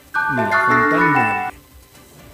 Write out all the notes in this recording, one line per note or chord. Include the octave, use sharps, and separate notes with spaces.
A5 D6 F#6 G6
F#4 E5 A5
C#6 D#6 F6 F#6 A6 C7
D4 A4 E6 F#6 A#6 C7
B5 D6 F#6 A6 A#6 C#7
F#5 G5 E7